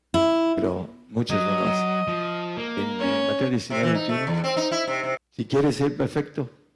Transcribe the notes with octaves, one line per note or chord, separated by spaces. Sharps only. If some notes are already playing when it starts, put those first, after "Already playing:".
E4
F#3 D#5
F3
A#3
C#4 C#5
C3
E3
D#4
A3
E2
C4
D#4
E4
C3
C3